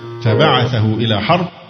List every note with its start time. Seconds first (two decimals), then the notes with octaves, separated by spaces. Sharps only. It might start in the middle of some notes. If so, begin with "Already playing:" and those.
Already playing: A#2
0.25 G#2 F3 G#3 A#4